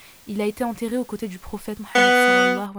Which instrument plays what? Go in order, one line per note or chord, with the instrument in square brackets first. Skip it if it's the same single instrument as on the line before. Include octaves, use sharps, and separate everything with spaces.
[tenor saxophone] B3